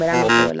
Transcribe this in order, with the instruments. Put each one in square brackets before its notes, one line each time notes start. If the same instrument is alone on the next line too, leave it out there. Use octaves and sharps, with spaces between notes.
[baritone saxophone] B2
A2
A#2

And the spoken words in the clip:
verano todo el